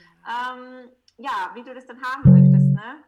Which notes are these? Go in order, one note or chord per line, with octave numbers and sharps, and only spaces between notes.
C#3 F#3